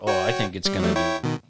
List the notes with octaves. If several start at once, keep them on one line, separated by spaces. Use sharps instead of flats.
F#4 C#5 G5
G3
F#3 G3 A3
E4 C#5 G5
B2 D#3